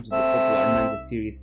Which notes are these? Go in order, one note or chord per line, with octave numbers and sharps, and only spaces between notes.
A3 C4 E5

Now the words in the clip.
to the popular manga series